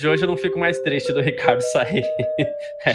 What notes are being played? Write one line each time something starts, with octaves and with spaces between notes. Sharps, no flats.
G4
C5
G4
C5
B4
B4
B4
B4
D#5
A#4
D#5
D#5
D5
D5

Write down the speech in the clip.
de hoje eu não fico mais triste do Ricardo sair. é,